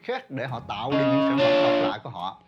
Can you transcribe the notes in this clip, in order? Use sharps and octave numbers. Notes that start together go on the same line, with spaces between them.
C#3 D#5
D4 F4 C#5